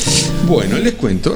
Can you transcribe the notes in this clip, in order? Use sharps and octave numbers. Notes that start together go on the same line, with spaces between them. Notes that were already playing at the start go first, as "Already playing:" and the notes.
C#3 E3 G3 D4 A#4
D5
G3 A#3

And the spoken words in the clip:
Bueno, les cuento.